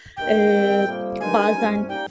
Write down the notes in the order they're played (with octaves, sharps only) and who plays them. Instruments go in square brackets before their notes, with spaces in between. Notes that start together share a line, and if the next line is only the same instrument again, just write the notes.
[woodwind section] G2 D#3 A#3 [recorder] G5
[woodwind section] G#2 D#3 G3 C4
F2 C3 G3 A#3
[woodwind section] G2 D#3 G#3 D#4 [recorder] G#5
[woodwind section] C2 C3 G3 C#4
[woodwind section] G3 A#3 D#4 [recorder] G5